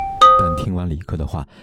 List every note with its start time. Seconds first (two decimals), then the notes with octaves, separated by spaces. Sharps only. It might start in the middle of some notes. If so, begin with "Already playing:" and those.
Already playing: G5
0.21 C5 D#6